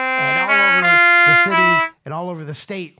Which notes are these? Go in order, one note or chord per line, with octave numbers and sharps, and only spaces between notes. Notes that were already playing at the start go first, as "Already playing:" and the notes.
Already playing: C4
C#4
F4
E4